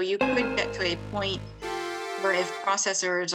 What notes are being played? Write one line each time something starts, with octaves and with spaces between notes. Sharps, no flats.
G#1 C4 C5 G#5
A#4
F4 G4 A4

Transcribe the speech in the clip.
you could get to a point where if processors